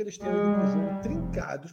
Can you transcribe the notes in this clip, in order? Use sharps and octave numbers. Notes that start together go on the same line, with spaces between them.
G#3
G3
F1